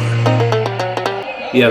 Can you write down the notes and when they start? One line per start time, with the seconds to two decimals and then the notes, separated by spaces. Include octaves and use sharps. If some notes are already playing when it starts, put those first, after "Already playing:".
Already playing: A#2
0.26 C4 D#4
0.40 A#3
0.52 A3
0.66 G3
0.79 F#3
0.97 F#3
1.06 G3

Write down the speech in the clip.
Yeah. Anymore.